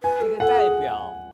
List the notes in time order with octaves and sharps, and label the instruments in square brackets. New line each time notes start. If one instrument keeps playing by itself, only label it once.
[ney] B4 [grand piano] G#5
[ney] A4
[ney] A4 [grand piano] F#5
[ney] G#4